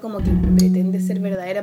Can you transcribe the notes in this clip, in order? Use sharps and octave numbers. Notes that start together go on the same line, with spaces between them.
G3
F#3
F3
F#3